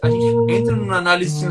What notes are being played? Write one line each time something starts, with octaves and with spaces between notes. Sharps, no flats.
A#2 A#4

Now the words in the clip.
A gente entra numa análise hum.